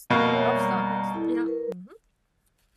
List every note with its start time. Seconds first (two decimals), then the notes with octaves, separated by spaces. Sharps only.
0.10 F2 B2 A#3
0.33 C#5 E5 G5
0.53 G3 D5 A#5
1.14 E4 A4
1.47 A#4 B4